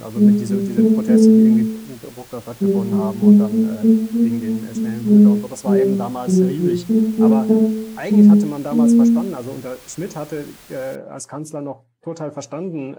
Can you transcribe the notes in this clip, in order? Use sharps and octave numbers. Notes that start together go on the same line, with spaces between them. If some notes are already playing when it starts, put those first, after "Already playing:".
G#3
G3
A3
A3
G3
G3
G#3
A3
A3
A#3
A3
A3
G#3
G3
F#3
F3
A3
A3
A3
G#3
A#3